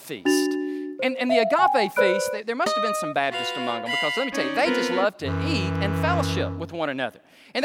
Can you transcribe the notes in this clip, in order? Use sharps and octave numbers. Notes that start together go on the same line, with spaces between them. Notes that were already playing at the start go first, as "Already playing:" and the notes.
D4 F#4 A6 F7
C5
E5 F5
G5 G#5
B4 C5 D5 B5 F#6 D7
D#5
F4 F#4 B4 F5
F5 B5
C#4 D#4 D5
B3 C4 F4 A#4 B4
F#2 E3